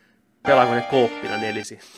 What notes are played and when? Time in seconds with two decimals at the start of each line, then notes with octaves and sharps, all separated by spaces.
0.45 D5 D#5 F5 G5 G#5
0.90 D4 A#4
1.24 G5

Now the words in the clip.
Pelaako ne kooppina nelisi,